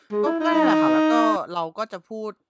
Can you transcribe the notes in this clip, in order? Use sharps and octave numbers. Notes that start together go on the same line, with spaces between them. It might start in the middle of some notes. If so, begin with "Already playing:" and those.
G#3
E4
D#4
D#4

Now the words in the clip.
ก็ก็นั่นแหละค่ะอืมแล้วก็เราก็จะพูด